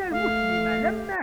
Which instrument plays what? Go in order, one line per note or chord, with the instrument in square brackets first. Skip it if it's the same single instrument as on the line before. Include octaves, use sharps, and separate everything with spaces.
[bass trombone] A3 [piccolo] F5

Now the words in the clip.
المسلم لما